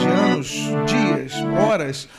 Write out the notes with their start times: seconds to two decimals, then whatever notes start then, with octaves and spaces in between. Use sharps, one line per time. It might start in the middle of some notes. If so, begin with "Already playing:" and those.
Already playing: B2 F#3 B3 D4
0.10 B5
0.50 D3 A3 D4
0.90 G5
1.30 D3 A3 E4 F#5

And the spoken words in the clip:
de anos, dias, horas